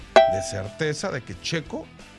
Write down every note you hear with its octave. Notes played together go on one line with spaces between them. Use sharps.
E5 G5